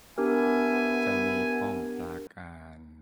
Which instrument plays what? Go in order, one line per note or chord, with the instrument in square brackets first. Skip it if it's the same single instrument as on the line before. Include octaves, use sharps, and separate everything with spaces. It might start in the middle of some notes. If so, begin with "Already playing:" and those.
[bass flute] B3 [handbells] D4 G4 A#4 [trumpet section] E5 G#5